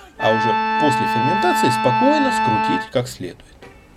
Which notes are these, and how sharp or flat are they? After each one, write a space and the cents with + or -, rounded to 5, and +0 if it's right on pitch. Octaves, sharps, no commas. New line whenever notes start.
A3 +0 A5 -5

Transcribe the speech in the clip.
а уже после ферментации спокойно скрутить как следует.